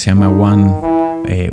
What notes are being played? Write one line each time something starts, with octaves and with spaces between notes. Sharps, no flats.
D3 D#4
D#3
E3 E4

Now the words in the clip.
se llama One, eh,